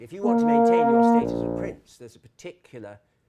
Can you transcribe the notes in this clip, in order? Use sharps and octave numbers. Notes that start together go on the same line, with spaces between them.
A#3
A#1